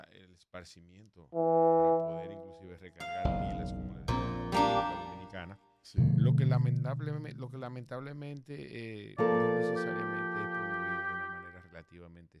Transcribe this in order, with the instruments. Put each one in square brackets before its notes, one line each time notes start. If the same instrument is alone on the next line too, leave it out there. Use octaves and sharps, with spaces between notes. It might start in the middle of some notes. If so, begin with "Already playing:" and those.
[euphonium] E3
[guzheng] F5
[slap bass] F#1 B1 E2
[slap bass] A#1 C4 [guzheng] A#2
[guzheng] G3 A#3 D4
[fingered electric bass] B2 D3 F3 A3
[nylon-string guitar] F3 A#3 A4 [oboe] D5
[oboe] G4